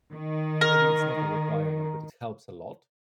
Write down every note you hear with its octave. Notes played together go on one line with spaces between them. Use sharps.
D#3
A#4